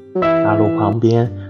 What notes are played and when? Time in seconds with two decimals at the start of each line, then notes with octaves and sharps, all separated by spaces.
0.15 F#3
0.22 E3 E5 E6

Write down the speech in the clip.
大路旁边